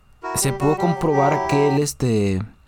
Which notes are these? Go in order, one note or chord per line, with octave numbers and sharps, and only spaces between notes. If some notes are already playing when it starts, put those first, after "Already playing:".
E4 F#4 A#4
G3 G4
G3 F#4
G3 G4
F#3
F#3
E4
F#3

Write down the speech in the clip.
se pudo comprobar que él, este,